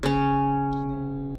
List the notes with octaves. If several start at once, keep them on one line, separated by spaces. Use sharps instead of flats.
C#3 C#4